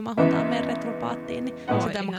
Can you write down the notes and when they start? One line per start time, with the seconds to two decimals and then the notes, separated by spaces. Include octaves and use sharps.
0.17 E2 C#3 E3 G#3 E5
1.68 A2 G#3 B3 F#5